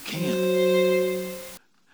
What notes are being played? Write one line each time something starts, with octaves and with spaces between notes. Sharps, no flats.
F#3 C5